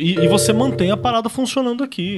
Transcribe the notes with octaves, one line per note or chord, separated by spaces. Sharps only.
G2 C3 F4 A4 A#4 D5